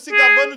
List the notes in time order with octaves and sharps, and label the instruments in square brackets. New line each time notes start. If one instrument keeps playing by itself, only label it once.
[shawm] G#4